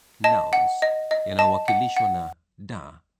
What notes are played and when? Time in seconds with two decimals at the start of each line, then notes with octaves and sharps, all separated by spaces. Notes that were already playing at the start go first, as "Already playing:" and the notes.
0.24 D#5 A5
0.53 F#5
0.82 D#5
1.11 D#5
1.39 D#5 A5
1.68 F#5
1.96 F#5